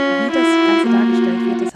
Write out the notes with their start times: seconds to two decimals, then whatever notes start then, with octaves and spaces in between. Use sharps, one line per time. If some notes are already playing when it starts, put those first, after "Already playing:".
Already playing: C#4 F4
0.31 E4 F#4
0.87 A#3